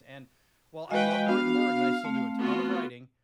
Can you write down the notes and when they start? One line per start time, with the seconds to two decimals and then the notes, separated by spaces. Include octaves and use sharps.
0.90 G#3 F#4 B4 D#5 F5 G5
1.28 B3 D4 F#4 F5
2.05 A3 C4
2.38 B3 F4 F#4